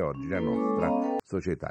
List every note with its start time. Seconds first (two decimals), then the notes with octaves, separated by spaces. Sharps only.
0.15 C#4
0.35 A#3 C#4 E4 A4 B4
0.53 G#3 A4 C#5 C#6 D6
0.79 B3 C#4 C#5 D#5 F5 A#5
1.02 A4 B4 G5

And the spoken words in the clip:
oggi la nostra società.